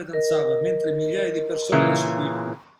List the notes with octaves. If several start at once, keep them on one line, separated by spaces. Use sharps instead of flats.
A#4 D#5
A#2 C#3 E3